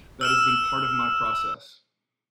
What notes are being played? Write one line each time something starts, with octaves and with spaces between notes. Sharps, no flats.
E6 F6 E7